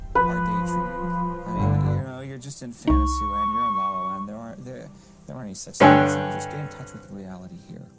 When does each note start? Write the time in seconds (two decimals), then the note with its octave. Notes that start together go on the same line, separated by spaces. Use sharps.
0.15 F3 B4
1.53 G1 G2 D3
2.88 C2 D#4 C#6
5.80 G2 D3 C#5 G5 G#5 E6